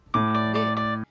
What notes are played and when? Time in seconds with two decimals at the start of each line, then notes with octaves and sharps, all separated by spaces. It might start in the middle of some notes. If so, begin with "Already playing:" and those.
0.14 A2 D6
0.34 D5
0.55 D5
0.77 D5